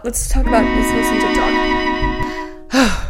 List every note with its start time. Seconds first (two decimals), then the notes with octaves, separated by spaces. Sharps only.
0.46 A#3 C4 D#4 F#4 B5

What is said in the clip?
Let's talk about. Let's go see TikTok.